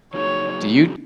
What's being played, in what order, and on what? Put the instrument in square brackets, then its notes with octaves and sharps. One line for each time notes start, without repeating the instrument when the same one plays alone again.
[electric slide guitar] C#3 F#3 A#3 D#4 G#4 [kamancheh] C#5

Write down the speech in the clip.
Do you